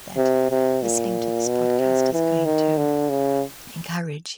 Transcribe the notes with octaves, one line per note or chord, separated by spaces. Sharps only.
C3
C3
A#2
B2
C3
E3
D#3
D3
C#3